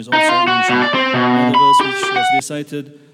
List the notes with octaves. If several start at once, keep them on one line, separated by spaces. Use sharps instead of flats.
D#4
F4
F#4
B2
D5
C4
B2
B5
G4
G4
F#5